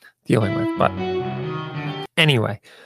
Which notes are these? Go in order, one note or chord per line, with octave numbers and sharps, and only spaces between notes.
E4
F#2
F#4
C2
D#3
D3
G4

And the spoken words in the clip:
dealing with. But anyway,